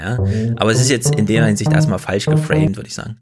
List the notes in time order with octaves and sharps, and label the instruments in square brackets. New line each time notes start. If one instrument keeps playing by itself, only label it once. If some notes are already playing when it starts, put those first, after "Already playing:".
[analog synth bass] G2
A2
A#2
C3
D3
D#3
D#3
D#3
D#3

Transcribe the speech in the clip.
ja. Aber es ist jetzt in der Hinsicht erstmal falsch geframed, würde ich sagen.